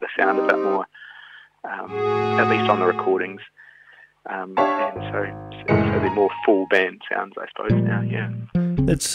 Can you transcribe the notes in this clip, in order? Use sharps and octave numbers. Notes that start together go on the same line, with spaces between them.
G3 C4 D#4
A2 F#4 G#4
D4 G4 C#5 E5 F5 A5
G#1
F#1 A2 E3 G#3 C#7
G#5 A#5
A#2 F3 G3 G#3
F3
D1 C#3 C4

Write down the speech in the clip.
the sound a bit more, um, at least on the recordings, um, and so so they're more full band sounds, I suppose now. Yeah. It's